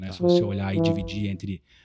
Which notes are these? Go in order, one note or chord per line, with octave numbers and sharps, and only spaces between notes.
F3
E3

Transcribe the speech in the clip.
Né? Tá. Se você olhar e dividir entre